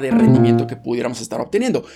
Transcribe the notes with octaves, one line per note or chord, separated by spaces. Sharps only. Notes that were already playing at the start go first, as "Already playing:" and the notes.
A#3
A3
C3
A#2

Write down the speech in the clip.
de rendimiento que pudiéramos estar obteniendo.